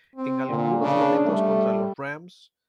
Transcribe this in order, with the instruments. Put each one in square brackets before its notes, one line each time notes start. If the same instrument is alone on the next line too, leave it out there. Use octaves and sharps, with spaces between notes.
[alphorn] C4
[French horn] A#2 [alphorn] D3
[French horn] C#3 [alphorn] D4
[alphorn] G3 [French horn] A3